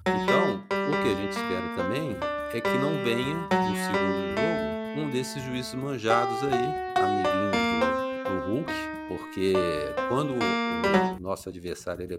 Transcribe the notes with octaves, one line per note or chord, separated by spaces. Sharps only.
F#3
G3
G3
G3
A#3
C4
D4
G3
F#3
G3
A3
G4
F#4
F#4
D4
A#3
C4
C4
D#4
D4
C4
A#3
G3
F#3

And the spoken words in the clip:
Então, O que a gente espera também é que não venha no segundo jogo um desses juízes manjados aí, amiguinhos do, do Hulk, porque quando o nosso adversário ele é